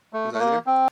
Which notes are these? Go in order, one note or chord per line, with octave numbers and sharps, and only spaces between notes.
A3
A3
A#3
C4